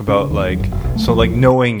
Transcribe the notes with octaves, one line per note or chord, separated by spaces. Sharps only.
C#3
D#2
F#2
G1
E1
B1
A3
F3
C#2
C2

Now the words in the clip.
about like so like knowing